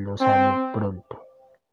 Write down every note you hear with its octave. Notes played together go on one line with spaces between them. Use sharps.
C4